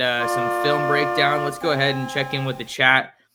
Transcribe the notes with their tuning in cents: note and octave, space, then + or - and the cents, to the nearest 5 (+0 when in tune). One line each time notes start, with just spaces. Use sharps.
A#3 -30 F4 +20 D5 +25
C4 +0 G#5 -30